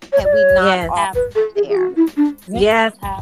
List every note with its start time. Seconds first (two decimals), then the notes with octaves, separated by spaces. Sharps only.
0.13 C#5
0.25 D5
0.33 C#5
1.15 B4
1.35 A4
1.56 G#4
1.69 G#4
1.76 F#4
1.96 E4
2.17 D4